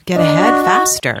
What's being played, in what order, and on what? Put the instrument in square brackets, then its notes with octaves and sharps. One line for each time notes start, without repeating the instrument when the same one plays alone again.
[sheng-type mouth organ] D4 [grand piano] D#5
[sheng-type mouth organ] F#4
F#4